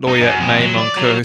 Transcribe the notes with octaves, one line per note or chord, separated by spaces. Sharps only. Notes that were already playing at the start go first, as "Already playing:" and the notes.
D#4
F#2
F2 G#3
F#3
D5
F#3